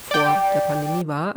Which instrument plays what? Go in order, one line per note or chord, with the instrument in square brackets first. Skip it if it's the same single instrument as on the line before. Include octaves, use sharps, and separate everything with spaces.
[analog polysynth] D5 G5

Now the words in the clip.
vor der Pandemie war.